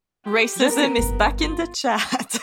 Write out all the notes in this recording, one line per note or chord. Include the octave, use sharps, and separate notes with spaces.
G4
B3 A#4
G1 G3
F4